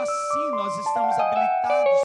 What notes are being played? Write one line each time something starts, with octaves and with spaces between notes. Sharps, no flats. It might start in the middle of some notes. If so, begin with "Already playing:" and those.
Already playing: D5
E6
D6
C6
A5
F5
F#5
G5
D#5 G#5
E5 F#5
G5
G#5
D5
C#5 G#5